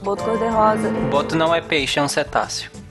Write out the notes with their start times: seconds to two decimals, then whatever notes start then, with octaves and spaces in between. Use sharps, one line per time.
0.17 F3 A#3 C5 D5 A5
0.56 D#2 A2 A3 A#4
0.94 C3 E3
1.30 G#4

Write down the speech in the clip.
Boto cor-de-rosa. Boto não é peixe, é um cetáceo.